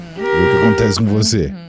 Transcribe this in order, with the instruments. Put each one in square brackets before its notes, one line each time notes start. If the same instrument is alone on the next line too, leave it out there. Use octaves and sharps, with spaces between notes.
[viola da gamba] G4 A#4